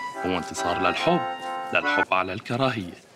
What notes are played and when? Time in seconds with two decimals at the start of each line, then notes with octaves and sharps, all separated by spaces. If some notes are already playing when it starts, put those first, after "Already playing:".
Already playing: B5
0.14 C#4 E4 G4
0.56 C#4 E4 G4 B5
0.66 A#5
0.70 B5
0.85 A#5
0.98 C4 F4 A4
1.40 C4 F4 A4
1.82 D4 F#4 A4 B5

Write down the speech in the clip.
هو انتصار للحب للحب على الكراهية